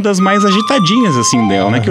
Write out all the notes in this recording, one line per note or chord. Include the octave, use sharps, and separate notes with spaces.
D#6
C6
D6
C6
F5
G5
F5